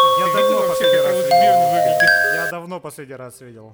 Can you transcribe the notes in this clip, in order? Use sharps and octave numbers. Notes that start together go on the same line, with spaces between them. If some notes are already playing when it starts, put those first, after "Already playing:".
Already playing: C5 C#6
C5
C5
F5
D#5
G#6
G6
G#4